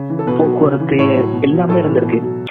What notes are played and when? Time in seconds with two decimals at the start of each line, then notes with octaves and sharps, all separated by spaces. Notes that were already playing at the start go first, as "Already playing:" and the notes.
Already playing: C#3
0.10 E3
0.19 A4
0.27 B2 B4
0.45 F#3
0.62 C#3
0.80 E3
0.99 A2 C#5
1.16 F#3
1.33 B2
1.51 F#3
1.69 A2 A4
1.87 E3
2.05 B2
2.22 F#3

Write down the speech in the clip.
போக்குவரத்து எல்லாமே இருந்திருக்கு.